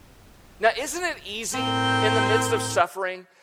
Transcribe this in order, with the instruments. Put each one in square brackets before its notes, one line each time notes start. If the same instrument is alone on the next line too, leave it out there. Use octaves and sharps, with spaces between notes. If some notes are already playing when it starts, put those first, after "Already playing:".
[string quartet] A2 A#4 G6 [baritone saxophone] C4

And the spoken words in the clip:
Now, isn't it easy in the midst of suffering